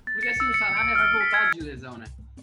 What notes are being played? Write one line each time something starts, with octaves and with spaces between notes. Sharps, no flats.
A6
C#7
E6
C#7
D7
F6
B6
G#6